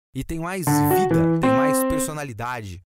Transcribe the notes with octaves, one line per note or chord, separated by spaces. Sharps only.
D3
F#4
E3
C4